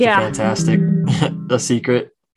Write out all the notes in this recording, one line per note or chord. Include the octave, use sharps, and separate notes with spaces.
G3
C#3
G3
E3
G3
G3
C#3
C#3